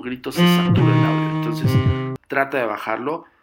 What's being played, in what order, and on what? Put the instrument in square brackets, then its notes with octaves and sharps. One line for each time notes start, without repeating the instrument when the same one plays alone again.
[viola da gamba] F3
[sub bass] G#2
[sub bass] B2 [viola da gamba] D#3
[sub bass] G#2 [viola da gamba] C3
[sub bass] G2
F2